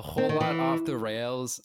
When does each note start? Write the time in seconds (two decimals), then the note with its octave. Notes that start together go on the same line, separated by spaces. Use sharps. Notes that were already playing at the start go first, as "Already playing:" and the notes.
0.18 C4
0.29 D#3
0.41 E3